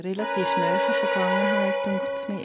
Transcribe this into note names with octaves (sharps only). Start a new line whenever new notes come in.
C#4 A#4 B4 G#5 A#5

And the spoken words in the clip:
relativ nahen Vergangenheit, denke ich mir,